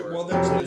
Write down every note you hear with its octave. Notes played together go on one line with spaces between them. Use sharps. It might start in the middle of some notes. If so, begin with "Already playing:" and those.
F2 C3 F#3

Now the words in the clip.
or- well, that's, Right,